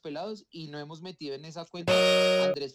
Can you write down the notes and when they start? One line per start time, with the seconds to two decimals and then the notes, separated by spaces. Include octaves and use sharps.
1.88 F#3 A#4 D#5